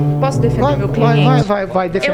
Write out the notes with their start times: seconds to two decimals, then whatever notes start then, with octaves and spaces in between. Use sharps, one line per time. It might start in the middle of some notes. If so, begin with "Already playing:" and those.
Already playing: D3
0.31 B1 B2 D3
0.61 C#3
0.92 D3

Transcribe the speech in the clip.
Posso defender Vai, meu vai, cliente? vai, vai, vai, defenda.